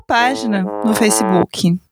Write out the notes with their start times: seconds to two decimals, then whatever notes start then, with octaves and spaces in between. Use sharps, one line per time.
0.19 A2
0.64 G#2
1.07 A2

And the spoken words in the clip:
página no Facebook